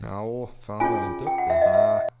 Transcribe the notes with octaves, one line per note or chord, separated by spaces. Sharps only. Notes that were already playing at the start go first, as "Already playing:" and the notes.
C#4 F4 G#4 C#5 G#5
G5
F#5
E5
D#5
E5